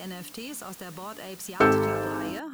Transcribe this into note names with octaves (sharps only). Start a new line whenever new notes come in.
G#1 G4 A4 E6 G6 C#7